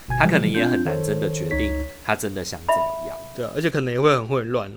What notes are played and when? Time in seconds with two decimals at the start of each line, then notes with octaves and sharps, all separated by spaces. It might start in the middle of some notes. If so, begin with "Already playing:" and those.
0.08 G1 B2 G#5 G#6
0.23 C3 E3 F3 G3 G#3
0.55 C4 D4 F4 G6
0.85 D#3 A4 C5 C#5
1.51 C#2 D#4 C#5 B6
2.69 E5 B5